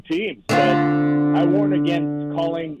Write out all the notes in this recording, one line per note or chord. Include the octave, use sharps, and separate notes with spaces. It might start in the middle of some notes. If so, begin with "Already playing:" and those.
D3 C4 F4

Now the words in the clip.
teams. But I warn against calling